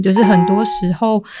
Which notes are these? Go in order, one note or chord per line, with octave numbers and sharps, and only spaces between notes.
A#5
F#4 G#5
G#5